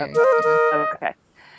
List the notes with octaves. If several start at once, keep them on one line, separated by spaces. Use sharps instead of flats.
A#4 D#5
C5
A#4
A#4